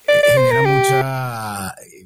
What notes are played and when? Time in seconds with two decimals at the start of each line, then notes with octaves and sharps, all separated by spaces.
0.08 D5
0.23 D5
0.37 C5
0.51 A#4
0.66 G4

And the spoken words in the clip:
genera mucha